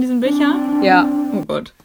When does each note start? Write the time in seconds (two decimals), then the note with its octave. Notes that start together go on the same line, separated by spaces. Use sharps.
0.24 C4 D4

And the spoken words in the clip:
diesen Becher? Ja. Oh Gott.